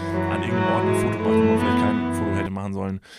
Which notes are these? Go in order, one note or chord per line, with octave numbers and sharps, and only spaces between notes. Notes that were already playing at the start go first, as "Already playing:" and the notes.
Already playing: F#2 E3
F#3
G#2 E3 F#3
G#3
F#2 E3 A3
B3
F#2 E3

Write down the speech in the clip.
an irgendeinem Ort ein Foto macht, wo man vielleicht kein Foto hätte machen sollen,